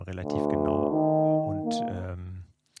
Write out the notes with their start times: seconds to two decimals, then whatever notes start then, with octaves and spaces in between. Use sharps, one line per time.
0.20 D2
0.91 D#3
1.65 A#3